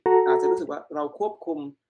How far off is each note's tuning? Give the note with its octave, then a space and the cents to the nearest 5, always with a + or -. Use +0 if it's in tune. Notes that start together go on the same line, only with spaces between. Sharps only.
F#4 +0 A4 +0 A#5 +0